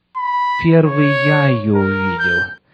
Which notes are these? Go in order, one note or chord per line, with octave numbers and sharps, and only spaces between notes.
B5
C#5
A#4
G6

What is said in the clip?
первый я ее увидел,